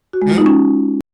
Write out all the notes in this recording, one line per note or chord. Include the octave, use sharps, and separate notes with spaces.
F#4
G#3
F4
D#4
C#4